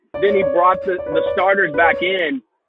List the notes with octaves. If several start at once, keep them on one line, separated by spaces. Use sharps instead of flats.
D5
C#5
D5
C#5
D5
B4
C#5
D5
B4
C#5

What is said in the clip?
Then he brought the, the starters back in,